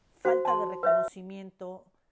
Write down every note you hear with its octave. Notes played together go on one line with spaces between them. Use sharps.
F#4 C5
A5 C6
B4 C#5 E5